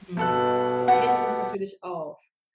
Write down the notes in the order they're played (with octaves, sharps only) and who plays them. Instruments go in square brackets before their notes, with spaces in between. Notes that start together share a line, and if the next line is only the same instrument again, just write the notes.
[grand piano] G2 A4 F#6 [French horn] B2
[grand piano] B3 G4 A4 [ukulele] F#5